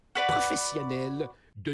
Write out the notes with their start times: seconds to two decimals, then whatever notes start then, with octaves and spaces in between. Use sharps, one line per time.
0.15 F#4 B4 D5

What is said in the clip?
professionnelle de